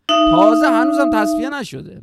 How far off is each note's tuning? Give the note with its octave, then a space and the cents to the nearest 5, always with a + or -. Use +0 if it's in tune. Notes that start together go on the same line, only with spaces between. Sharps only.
D#4 +0 E5 +35